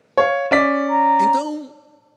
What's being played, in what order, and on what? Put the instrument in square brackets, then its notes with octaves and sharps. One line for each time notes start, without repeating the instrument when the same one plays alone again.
[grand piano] C#5 F5
C#4 D5 B6
[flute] A#5